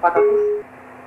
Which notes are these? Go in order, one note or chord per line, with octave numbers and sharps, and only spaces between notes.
G#4